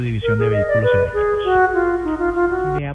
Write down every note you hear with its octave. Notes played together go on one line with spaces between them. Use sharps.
A#4
G#4
D#5
D5
B4
G#4
F#4
F4
D#4
F4
F4
F#4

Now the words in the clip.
división de vehículos eléctricos. Vea,